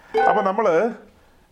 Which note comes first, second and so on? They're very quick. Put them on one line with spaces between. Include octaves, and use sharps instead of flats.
A4 G5 B4 C5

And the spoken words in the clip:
അപ്പോൾ നമ്മൾ